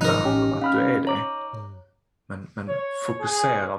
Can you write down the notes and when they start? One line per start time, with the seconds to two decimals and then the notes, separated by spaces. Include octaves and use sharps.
0.01 G#1 F3 D#4 A#4 F#6
0.25 A1 C#4 G4
0.61 C#4 F5 B5 F6
1.07 C#5 A#5 D6
2.69 C#5
3.21 G#4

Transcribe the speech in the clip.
märker att du är det. Mm. Men, men fokuserar